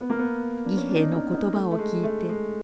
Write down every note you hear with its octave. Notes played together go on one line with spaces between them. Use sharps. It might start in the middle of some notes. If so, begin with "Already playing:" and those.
B3
A#3
B3
D4
C#4
D4
D#4
D#4
D#4
A3
A3
G#3
A3
G#3